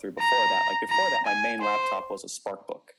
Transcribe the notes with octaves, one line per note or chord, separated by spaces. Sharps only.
A#5
A#5
G#5
C5